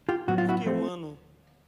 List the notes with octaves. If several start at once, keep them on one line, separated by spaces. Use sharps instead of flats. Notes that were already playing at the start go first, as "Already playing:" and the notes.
F4 G4
A2 F#3 B3 F#4
F4
E4 F#4
F3 A3 C4